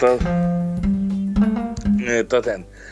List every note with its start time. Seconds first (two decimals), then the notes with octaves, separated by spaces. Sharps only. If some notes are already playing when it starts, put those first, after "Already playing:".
0.20 E3
0.25 F3
0.83 G3
1.36 G#3
1.41 A3
1.56 A#3
1.85 G#3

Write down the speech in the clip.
to, to ten.